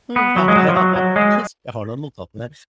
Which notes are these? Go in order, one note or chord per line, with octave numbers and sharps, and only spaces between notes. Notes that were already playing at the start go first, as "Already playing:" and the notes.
B3
F#3
G#3
F#3
F3
F#3
F#3
G#3